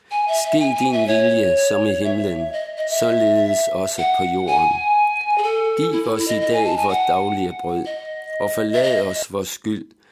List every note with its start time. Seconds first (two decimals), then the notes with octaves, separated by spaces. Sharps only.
0.11 G#5
0.28 E5
0.43 E5
0.60 G#5
0.75 G#5
0.92 E5
1.07 C#5
2.04 E5
2.53 D#5
2.77 D#5
2.90 E5
3.98 F#5
4.47 G#5
5.38 G#4
5.43 A4
5.92 E4
6.04 E4
6.17 E4
6.28 D#5
6.41 D#5
6.53 G#5
6.65 A5
6.77 G#5
6.89 F#5
7.86 D#5
8.73 E5
8.83 D#5